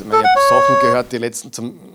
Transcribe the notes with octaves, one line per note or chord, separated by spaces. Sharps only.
A4
F#5
C#5